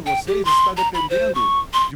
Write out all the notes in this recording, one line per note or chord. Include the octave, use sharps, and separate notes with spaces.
G5
G4
C6
A#5
B5
C5
C#6
C6